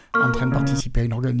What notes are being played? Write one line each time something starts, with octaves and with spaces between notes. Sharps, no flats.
A#3 C#6 F6
A#4
C#3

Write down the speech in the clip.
en train de participer à, une